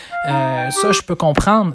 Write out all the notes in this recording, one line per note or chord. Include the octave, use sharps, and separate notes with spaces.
F5
D#4
G5
G4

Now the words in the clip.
Euh, ça, je peux comprendre.